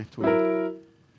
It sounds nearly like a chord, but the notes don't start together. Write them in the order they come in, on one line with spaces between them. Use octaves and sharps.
F#3 E4 A#4